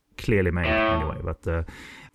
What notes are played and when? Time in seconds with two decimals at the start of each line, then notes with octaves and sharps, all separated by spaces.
0.65 A2